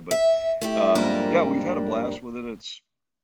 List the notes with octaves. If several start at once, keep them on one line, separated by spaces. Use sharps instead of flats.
E5
A3 E4 G4
F2 G#2 G3 A#3 D4 A#4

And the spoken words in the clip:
But um, yeah, we've had a blast with it. It's